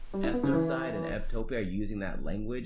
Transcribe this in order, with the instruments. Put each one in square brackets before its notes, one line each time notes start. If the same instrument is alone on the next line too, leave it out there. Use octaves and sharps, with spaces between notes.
[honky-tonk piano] G3
E4
B3
C#3
E3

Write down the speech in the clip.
ethnocide and eutopia using that language.